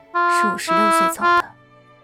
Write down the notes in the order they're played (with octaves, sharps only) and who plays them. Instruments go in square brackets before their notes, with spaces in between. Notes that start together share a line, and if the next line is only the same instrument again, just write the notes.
[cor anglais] F4
E4
F4